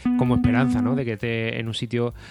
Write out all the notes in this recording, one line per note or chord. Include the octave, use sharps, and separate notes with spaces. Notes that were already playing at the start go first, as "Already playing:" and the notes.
B3
B3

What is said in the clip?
como esperanza, ¿no? De que esté en un sitio